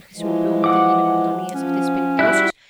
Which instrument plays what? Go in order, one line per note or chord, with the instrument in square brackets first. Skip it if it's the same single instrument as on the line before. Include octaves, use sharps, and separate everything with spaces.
[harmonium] E3 F3 G#3
[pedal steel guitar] F#5 D6
[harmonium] F3 [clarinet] C#4
[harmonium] G3 F#4 [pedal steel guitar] E4 F#6 [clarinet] E5